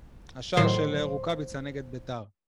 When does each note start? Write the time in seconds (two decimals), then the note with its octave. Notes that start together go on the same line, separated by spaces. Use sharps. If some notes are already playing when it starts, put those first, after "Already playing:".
0.57 A2 D#3 F#3 C5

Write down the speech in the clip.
השער של אה, רוקאביצה נגד ביתר.